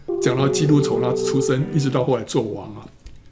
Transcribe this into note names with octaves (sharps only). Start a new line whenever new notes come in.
F4 G4
B2 F#3 B3 F#4 G#4
G4 A4
D#3 G3 B3